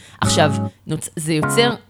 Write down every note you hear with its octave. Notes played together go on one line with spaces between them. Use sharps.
G#2 F#3 C#4 G#4
C#3 G#3 B3 F4